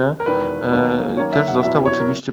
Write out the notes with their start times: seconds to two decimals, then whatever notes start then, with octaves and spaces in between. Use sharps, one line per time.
0.20 A#4
0.26 E1 E2 D#3 B4
0.71 D#2 D#3 F#3 A#3
1.17 F#2 D#3 A#3 C#4 C#5
1.32 E5
1.48 F#5
1.63 E2 B2 F#3 B3 E4 E5
1.85 C#5
2.00 A#4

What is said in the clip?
e, też został oczywiście